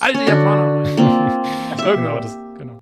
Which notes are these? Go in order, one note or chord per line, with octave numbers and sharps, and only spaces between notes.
C#4
D3 F#4 D5
A#3 C4 F4
G4 E5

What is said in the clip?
Alte Japaner und neue Engines. genau, das, genau.